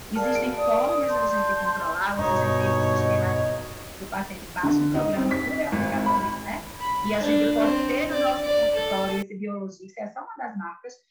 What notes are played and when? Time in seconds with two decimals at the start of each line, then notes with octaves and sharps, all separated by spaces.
0.16 G#4 A#4 D5 F5 A5 F6
0.35 A#3 F#4 D7
0.58 D5 D#6
1.07 A5 C6 G6
2.19 G2 B2 D#4 C#5
4.63 D3
4.95 D#4
5.17 C4
5.31 B6
5.72 G#1
6.06 B5
6.80 B5
7.19 D4
7.63 C4
8.12 D5
8.44 D5
8.75 A4